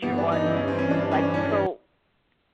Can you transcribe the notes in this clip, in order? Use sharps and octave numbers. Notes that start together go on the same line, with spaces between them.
G2 E3 B3
D4
D4
D#4
G2 E3 E4
C#4
C4
C#4
G2 E3 D4
D4
C#4
D4
G2 E3 C#4